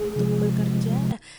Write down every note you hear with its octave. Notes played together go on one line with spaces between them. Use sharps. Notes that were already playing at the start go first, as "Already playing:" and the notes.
Already playing: G#4
C3 F3 G#3